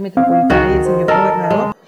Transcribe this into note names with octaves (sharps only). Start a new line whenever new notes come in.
C4 F5
C#2 D#3 F#4 G#4
C5
A4 A#4 D#5 A5
G#3